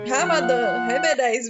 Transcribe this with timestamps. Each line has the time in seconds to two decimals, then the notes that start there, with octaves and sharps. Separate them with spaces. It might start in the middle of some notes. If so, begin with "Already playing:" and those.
Already playing: G#3
0.18 F3
0.26 F#5
0.34 F5
0.42 F#5
0.59 F3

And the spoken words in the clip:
Ramadã, Remedés,